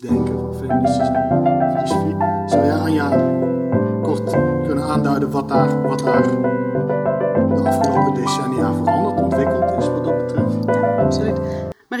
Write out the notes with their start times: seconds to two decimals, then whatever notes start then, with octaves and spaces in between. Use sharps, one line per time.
0.09 E2 B2 G3 B3
0.69 E2 C3 G3 E5 G5
0.84 D5 F5
1.00 E5 G5
1.15 E5 G5
1.31 D3 F3 C4 D5 F5
1.46 D5 F5
1.60 E5 G5
1.75 E5 G5
1.90 G2 E3 G3 G5 B5
2.21 F5 A5
2.51 G2 F3 B3 D4 D5 F5
3.12 C3 F3 C4 C5 E5
3.42 B4
3.72 A2 G3 D4 C5
4.03 B4
4.27 B4
4.32 E2 D3 F3 C5
4.93 D3 A3 D4
5.53 D3 A3 C4 B4
5.84 B4
6.07 B4
6.14 B2 G3 C4 C5
6.44 B4
6.75 D3 G3 B3 D4 B4
6.89 B4 D5
7.05 C5 E5
7.20 B4 D5
7.35 G2 E3 A3 C4 C5
7.51 B4
7.65 E5 G5
7.81 F5 A5
7.95 D3 G3 C4 G5 B5
8.26 B5 D6
8.56 G2 E3 B3 D4
8.87 F5 A5
9.17 F2 E3 G3 D5 F5
9.32 C5 E5
9.47 C5 E5
9.62 D5 F5
9.78 B2 B3 D4 C5
10.07 B4 D5
10.37 A2 E3 B3 D4 C5
10.68 B4 D5
10.83 D5 F5
10.98 F2 D3 G3 C5 E5
11.28 C5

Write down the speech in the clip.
denken, van feministische filosofie. Zou jij, Anja, kort kunnen aanduiden wat daar, wat daar de afgelopen decennia veranderd, ontwikkeld is wat dat betreft? Ja, absoluut. Maar